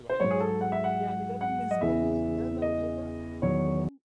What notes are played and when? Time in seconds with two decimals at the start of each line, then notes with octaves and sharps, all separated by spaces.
0.10 C5
0.20 G#2 F#3 C#5
0.30 G#4
0.41 A4
0.61 F#5
0.72 E5
0.84 F#5
1.41 F#5
1.71 D#5
1.81 E2 C#3 E3 E5
2.62 D#5
3.42 E2 D#3 F#3 C#5